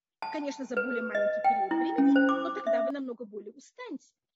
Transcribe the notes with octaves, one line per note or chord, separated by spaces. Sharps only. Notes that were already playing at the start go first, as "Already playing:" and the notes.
A5
B4
D#5
G5
E4
C#4
C5
D6
E5